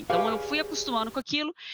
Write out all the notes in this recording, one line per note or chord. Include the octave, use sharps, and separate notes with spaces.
G4 G#4 B4 C#5 D5 F5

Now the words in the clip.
Então, eu fui acostumando com aquilo.